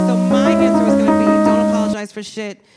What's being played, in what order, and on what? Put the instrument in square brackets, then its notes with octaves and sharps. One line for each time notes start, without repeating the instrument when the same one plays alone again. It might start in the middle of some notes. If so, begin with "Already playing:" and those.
Already playing: [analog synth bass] F#3 [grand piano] D#4
[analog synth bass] G#3 [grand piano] C#4
[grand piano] E4
E4
D#4
C#4
D#4
D#4
D#4